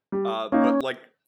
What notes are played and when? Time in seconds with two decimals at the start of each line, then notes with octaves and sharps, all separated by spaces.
0.12 G3
0.52 A#3 C#4 D#4